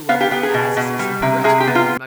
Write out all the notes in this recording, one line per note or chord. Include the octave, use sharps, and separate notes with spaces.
B3 F5
G4
B3 G4
G#4
B2
B2
G3
C3
C3 G#4
G4
B3
F4